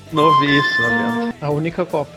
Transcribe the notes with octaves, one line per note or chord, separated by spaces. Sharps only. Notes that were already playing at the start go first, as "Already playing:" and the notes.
C6
A6
A#3